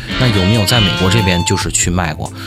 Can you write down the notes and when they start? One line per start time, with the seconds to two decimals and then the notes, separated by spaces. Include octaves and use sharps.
0.09 F#2 G3
0.34 D#4
0.69 F3
1.18 A5